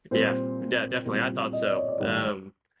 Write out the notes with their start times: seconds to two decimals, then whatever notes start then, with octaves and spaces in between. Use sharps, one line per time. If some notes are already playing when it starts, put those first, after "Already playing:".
0.11 A#2 G3 C4 C5
1.06 A#2 G3 C4
1.53 D#5
1.64 D5
1.76 C#5
1.89 D5
2.00 G#2 D#3 G3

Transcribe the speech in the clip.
Yeah, yeah, definitely. I thought so. Um,